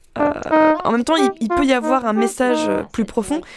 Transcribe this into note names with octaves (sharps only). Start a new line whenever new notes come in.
D4
D#4
G4
F4
D#4
G4
D#4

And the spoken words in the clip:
Euh, en même temps, il, peut y avoir un message plus profond,